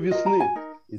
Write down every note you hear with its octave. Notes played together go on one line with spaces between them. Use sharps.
F4 A#4 D#5
A#5
G#5
D#4 A#4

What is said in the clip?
весны, и